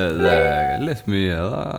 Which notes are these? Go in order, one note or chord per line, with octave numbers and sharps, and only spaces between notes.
G4
B4
F#5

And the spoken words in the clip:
det er litt mye, da.